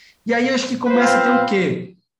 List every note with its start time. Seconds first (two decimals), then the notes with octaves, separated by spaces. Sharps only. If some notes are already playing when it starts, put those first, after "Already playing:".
0.86 B4
0.90 C5
0.93 F4
0.96 F5
0.99 C4